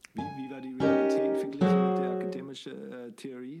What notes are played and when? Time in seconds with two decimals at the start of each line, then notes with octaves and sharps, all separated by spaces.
0.18 G#5
0.80 C#4 D#4 G4 A#4 D#5
1.61 F#3 F#4 G#4 C5